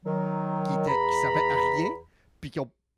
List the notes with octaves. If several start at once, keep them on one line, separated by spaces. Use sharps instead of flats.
D#3 F#3
E2 A#5 B5